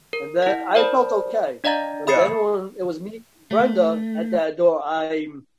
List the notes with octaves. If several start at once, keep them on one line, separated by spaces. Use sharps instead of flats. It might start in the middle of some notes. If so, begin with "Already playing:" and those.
A#4
E4 F#5
A#4 C5 D5 A5 B5
D4 D5 D#5 F5 A#5 A6
E5 B5 D#6 A6 C7 C#7
A3